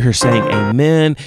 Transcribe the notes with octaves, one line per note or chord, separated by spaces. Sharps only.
D2 D3 F3 C5
C5
C5
C3 F3 A#4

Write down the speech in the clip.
her saying amen,